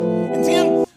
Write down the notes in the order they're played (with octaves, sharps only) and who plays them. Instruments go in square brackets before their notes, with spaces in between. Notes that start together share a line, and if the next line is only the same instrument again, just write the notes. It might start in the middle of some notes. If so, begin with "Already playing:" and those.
Already playing: [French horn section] A2 F3 [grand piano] B4
[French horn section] E3 G3 B3 E4 G4